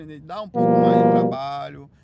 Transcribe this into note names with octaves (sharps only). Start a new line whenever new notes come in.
B2 F3 G3 A#3